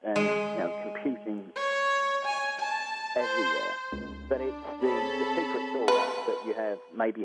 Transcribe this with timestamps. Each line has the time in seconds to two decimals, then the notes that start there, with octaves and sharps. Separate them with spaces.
0.16 G#3
1.56 C#5
2.25 G#5
2.60 A5
3.22 C5
3.92 C#2
4.29 D4
4.82 C4 G#4 A4 C#5 B5
5.88 B4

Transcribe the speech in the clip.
and you know computing everywhere. But it's the, the secret source that you have maybe